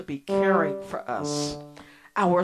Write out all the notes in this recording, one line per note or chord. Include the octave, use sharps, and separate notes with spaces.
G3
D3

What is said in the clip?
be caring for us. Our